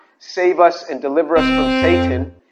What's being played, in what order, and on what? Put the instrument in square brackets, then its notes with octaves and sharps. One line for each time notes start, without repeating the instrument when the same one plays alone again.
[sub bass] D1 [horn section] C4
[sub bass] F2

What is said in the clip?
save us and deliver us from Satan